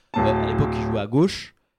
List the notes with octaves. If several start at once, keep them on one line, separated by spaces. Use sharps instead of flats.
D1 A2 A5